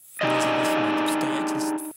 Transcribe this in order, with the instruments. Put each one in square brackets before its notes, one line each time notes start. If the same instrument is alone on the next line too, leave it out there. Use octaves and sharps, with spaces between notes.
[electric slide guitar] D4 D#4 G4 G#4 D5 D#5